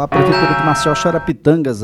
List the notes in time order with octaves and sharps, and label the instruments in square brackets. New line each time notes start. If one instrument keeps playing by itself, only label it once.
[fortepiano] C#3 F#3 [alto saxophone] G#4
[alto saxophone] E5 [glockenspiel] G#5 A#5 G6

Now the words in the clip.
a prefeitura de Maceió chora pitangas